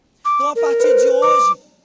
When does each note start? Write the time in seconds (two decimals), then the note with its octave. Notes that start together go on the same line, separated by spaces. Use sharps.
0.25 D6
0.56 A#4
0.80 B4 C5
1.22 D6